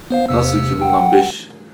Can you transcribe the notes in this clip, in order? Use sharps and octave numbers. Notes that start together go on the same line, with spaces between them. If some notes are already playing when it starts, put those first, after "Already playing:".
B3 C5 F5
E2 C3 E6
F#5 G5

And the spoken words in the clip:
Nasıl ki bundan beş